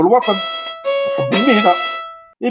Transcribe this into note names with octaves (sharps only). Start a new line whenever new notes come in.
E5
C#5
E5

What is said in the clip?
الوطن وحب المهنة. et